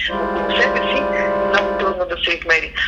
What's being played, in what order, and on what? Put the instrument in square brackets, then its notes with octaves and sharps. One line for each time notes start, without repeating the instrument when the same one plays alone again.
[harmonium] G3 G#3 E4 F4 C5 D5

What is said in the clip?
около себе си, е много трудно да се измери.